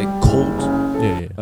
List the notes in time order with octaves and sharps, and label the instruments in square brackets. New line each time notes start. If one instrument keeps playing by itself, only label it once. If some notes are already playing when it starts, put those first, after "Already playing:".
Already playing: [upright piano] G3
F#1
C#3
A4